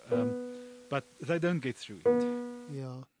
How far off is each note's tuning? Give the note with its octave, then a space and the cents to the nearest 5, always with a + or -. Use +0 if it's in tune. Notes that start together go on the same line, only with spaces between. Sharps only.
B3 +0
B3 -30